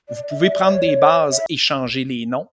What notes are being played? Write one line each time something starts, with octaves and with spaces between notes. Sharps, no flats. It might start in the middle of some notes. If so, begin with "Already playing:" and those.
D5
E5
D5
D5
C#5
E5